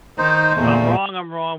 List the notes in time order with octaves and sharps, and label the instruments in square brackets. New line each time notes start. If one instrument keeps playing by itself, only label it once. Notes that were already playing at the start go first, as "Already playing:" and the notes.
[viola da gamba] D#3 [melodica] D#4 C5
[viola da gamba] E2 A#2 [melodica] A3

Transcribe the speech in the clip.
If I'm wrong, I'm wrong.